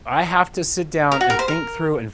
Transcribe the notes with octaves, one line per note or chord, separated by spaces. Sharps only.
A#4
F#4
A#4
C5
A#4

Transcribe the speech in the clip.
I have to sit down and think through and